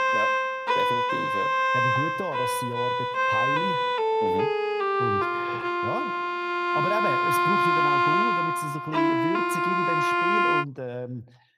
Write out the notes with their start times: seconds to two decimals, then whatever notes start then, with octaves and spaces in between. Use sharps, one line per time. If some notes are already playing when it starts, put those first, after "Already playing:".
Already playing: C5
0.67 B4
1.08 C5
2.33 B4
2.74 B4
3.16 C5
3.57 B4
3.98 A4
4.39 G#4
4.80 G4
5.21 F4
5.62 F4
8.93 E4
9.35 F4